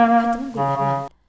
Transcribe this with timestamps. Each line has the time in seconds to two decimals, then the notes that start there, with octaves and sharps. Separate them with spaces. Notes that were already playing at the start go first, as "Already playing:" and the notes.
Already playing: A#3
0.54 C#3
0.76 C#3